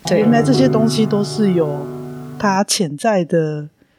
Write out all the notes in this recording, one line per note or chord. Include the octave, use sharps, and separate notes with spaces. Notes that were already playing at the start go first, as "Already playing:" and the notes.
E3
D3
D3
B2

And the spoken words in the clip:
对，原来这些东西都是有它潜在的